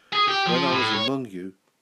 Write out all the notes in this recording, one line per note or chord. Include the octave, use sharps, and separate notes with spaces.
G#4
G4
F3
A2
C#5